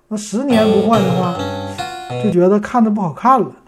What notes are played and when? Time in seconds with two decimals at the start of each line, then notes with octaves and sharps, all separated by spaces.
0.50 F2 A2 F3 C#6 D6
0.93 B1 A#2 C#3 A#3 A#4 G5
1.23 F#3
1.35 G2 C#4
1.79 F4 F#4
2.10 B2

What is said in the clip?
那十年不换的话，就觉得看着不好看了